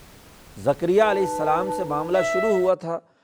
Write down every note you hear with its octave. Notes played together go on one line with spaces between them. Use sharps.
D#4 B4 A5
E5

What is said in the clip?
ذکریہ علیہ السلام سے معاملہ شروع ہوا تھا